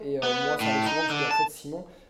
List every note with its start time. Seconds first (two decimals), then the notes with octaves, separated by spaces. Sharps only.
0.23 B3
0.60 A2
0.86 D#4
1.10 D3
1.31 A5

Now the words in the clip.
Et euh, moi, ça arrive souvent parce que en fait, Simon